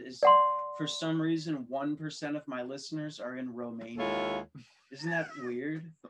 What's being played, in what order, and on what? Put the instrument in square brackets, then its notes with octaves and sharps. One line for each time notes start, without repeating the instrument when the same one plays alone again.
[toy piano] D5 F#5 C6
[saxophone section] D#2 G#3 E4 F4 A4 C#5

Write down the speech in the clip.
is for some reason 1% of my listeners are in Romania. Isn't that weird?